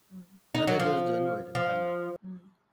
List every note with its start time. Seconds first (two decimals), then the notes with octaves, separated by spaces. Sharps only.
0.55 D#4
0.67 F#3
0.80 F3
1.55 F3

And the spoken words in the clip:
嗯。那这就是人为的干扰。嗯。